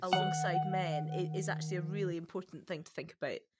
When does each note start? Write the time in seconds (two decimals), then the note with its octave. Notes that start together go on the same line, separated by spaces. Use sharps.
0.13 D#3 F#5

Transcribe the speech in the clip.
so alongside men i- is actually a really important thing to think about.